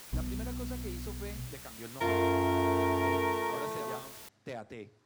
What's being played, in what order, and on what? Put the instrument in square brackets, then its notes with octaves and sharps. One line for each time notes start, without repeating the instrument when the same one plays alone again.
[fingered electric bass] B1
[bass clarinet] F#2 [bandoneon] A3 [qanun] F4 [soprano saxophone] A#4